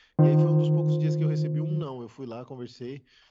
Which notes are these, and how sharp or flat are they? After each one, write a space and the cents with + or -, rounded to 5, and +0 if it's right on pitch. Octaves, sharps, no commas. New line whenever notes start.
D#3 -25 F4 +0 C5 +0